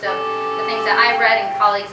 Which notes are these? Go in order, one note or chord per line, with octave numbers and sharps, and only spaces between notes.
C#4 G4 A4 D6
G5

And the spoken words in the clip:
of the things that I've read and colleagues